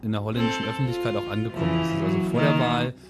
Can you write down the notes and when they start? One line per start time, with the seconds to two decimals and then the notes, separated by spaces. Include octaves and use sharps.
0.35 C4 A4
0.88 F4
1.52 C#3 E3 F3
1.99 F#3
2.31 D#3 A#3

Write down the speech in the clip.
in der holländischen Öffentlichkeit auch angekommen ist. Es ist also vor der Wahl